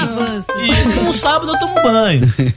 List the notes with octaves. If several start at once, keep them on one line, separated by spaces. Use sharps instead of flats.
F#4
C5
D#4
D#4
A4
E3
G5
E5